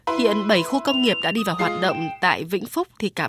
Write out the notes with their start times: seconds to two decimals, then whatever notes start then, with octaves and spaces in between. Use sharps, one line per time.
0.07 E4 B4 C6
0.88 F7
1.38 D#6
1.59 G#3 F4 C7
1.89 G5 E7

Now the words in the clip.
Hiện 7 khu công nghiệp đã đi vào hoạt động tại Vĩnh Phúc thì cả